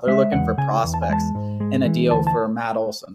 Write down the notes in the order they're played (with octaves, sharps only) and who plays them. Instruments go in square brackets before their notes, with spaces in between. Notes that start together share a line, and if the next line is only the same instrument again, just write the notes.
[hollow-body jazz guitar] G#3 E5
E2 F#5
C#3 G#5
E2
A5
G#5
G#3 A5
G#2
G#3
E3
D2 A5
A5